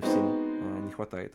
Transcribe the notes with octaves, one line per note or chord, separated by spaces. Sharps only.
G#3 B3 C4 D#4 F#4